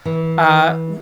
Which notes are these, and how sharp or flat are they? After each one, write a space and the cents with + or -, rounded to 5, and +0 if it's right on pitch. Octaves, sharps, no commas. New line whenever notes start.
E3 -20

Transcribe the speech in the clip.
Uh,